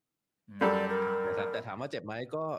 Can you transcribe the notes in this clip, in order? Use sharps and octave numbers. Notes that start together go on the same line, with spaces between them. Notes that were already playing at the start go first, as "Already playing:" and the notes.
F#2 G3 A4 D5
A#4